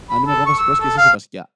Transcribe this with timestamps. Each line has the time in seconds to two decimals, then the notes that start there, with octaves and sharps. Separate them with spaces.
0.10 B5
0.26 A4
0.46 C#6
0.58 E6
0.80 A4
0.97 F5